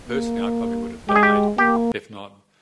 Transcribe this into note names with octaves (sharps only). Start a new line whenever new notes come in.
A#3
G#3 G4
G#4
G4
A#3 G4